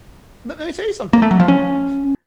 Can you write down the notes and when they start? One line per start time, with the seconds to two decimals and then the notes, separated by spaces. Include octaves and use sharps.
1.13 A#3
1.22 A3
1.31 F#3
1.40 F3
1.48 C#4